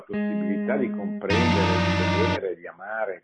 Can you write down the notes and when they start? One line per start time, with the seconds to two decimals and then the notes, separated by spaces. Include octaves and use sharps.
0.14 G#3
1.30 F#2 E3 F3 D4 D#4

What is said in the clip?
possibilità di comprendere, di vedere, di amare